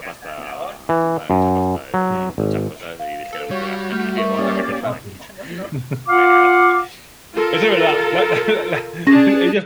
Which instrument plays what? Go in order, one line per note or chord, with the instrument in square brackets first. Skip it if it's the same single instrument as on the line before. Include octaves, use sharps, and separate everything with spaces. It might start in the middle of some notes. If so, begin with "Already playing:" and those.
[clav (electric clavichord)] E3
F#2
F#3
G#1
[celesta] F5
[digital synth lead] A4
[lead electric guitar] G3 [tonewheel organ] F#4 [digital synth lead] C#5
[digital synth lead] A3 [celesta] F6 G6
[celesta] A#4 E5 C#6
[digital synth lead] A#3 [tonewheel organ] C#4 G4 D5
[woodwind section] F4 F5 F#5 D6
[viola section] F4 A4 A#4
[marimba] C#4 A#6 [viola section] D4 G#4 A5